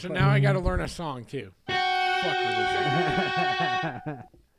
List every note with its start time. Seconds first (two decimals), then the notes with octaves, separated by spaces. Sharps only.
0.20 C#3
1.69 F#4 F#5 G5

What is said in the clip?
So now I got to learn a song too. Fuck religion.